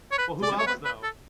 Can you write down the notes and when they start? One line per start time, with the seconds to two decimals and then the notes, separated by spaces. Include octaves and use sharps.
0.12 C#5
0.18 B4
0.43 D5
0.59 C#5
0.67 B4
0.85 B4
1.03 A4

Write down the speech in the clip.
Well, who else anyone... though?